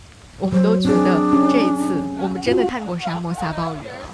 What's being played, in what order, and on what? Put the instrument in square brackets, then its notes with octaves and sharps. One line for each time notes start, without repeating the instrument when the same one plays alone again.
[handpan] F#3 [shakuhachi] C5
[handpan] C4 G#4 [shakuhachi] D4
[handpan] C#4 G4
F4 F#4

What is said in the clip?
我们都觉得这一次我们真的看过沙漠下暴雨了，